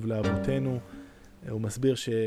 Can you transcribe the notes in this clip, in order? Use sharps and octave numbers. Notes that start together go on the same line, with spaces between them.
F#2 G3 A#4 D5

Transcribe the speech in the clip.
ולאבותינו. הוא מסביר ש,